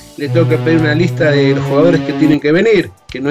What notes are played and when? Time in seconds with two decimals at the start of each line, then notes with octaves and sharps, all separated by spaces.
0.24 B2
1.16 C#3